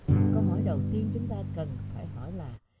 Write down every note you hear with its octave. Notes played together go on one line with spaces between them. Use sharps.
G2 B2 D3